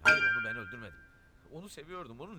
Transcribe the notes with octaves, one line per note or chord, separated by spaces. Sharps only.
F6 G6 D7